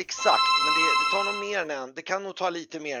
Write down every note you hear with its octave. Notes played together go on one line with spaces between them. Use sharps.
C6 E6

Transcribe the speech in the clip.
exakt, men det, det tar nog mer än en, det kan nog ta lite mer